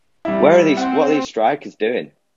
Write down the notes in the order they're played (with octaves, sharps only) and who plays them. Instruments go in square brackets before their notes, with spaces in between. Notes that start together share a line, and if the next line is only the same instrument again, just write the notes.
[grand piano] G3 E4
[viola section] C4 [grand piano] F#5